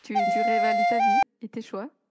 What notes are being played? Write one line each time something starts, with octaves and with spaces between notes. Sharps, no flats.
G5
F5
G5